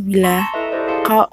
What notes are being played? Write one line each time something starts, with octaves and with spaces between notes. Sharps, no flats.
C6 C#6 E6 C7 C#7
A5 A#5 A#6
E4 A4 B4 D#5 E5
E4 G4 A4 C5 D5 D#5
E4 G#4 F5 A5 C6 C#7